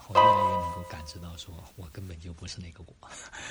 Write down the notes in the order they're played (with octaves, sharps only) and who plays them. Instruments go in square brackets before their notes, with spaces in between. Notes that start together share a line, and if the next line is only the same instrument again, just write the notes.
[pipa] C5 D#5 B5